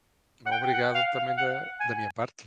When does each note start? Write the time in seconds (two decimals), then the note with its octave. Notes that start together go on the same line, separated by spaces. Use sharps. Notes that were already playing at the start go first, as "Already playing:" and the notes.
0.46 F#5
0.52 G5
0.74 F#5
0.95 F5
1.17 F5
1.38 F#5
1.80 G#5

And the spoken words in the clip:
Obrigado também da, da minha parte.